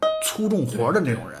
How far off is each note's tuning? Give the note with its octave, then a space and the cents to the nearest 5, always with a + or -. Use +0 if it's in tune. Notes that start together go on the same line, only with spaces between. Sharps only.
D#5 +20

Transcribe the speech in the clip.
粗重活的那种人。